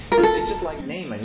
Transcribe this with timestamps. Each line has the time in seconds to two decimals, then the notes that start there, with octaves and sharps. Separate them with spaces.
0.12 A#4
0.17 F4
0.23 A4